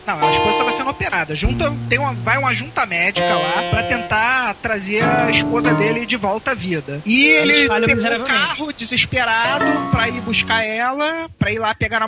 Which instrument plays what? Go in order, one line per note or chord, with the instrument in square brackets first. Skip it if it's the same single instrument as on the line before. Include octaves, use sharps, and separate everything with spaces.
[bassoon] D#3 [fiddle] F4 [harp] A5
[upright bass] A#2
[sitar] F3
[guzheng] E2 A#2 D3 F3 A3 C#4
D4
D#3 A#3 D#4 F4 C#5
[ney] A#4
[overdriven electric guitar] B1 F3 [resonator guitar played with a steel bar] E5
[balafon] C#4 F5 [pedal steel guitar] A4 D#5
[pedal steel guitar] C#6
[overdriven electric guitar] F#2